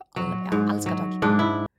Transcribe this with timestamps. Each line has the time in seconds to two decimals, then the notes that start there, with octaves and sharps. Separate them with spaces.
0.16 F#3
0.52 G#2
0.86 F#3
1.22 G#2 D4
1.39 E4